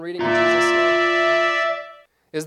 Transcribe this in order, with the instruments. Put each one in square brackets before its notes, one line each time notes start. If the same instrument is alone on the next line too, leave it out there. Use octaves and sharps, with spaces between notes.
[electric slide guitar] F4 A#5 [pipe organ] D5 E5